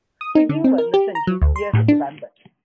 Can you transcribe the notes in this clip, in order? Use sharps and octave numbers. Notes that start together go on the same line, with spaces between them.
D#6
D#4
D3
C4
A#4
G4
A#5
F#3
D2
C6
A2
D4